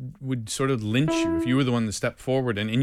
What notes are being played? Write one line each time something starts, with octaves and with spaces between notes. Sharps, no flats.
E4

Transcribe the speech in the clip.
would sort of lynch you if you were the one that stepped forward, and, and